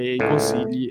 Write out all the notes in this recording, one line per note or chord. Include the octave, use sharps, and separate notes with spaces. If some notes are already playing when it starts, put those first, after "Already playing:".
C#2 A2 A3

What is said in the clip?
ai consigli.